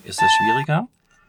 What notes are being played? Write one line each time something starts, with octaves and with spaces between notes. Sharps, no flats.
A5